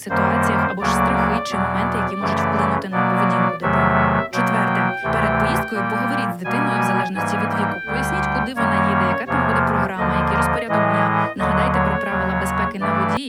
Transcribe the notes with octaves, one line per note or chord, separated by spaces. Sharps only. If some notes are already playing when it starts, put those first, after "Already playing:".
F#2 D#3 G3 A#3 C5
D2 C#3 F#3 A#3 D5
E2 B2 F#3
F#2 C#3 E3 A3
B2 F#3 A#3 D5
E2 C3 D#3 F#3 A3 E5
B2 F#3 A#3 G5
D2 C3 E3 A3
A#2 G3 A#3
B2 G3 A#3 G#5
G#2 E3 G3 A#3 G#5
G5
D2 D3 G3
F#2 D#3 G3 A#3 C#5
E2 C3 F3 A#3 C#5
D#2 D3 F3 A#3 D#5
A2 E3 G#3 D#5
D#2 D3 F#3 D#5
C#5
D#2 C#3 F#3
G2 E3 A3 D5